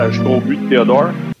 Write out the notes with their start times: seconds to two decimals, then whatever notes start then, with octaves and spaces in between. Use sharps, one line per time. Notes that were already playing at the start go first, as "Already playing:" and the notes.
Already playing: A2 F#3 A#3 D5 D6
0.33 E3 G#3 C4
0.89 C#3 E3 G3 A#3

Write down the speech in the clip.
jusqu'au but de Théodore.